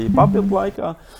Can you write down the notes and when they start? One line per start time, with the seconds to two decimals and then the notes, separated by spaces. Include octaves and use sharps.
0.08 G3
0.14 C4
0.20 D3
0.26 G3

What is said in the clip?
papildu laikā.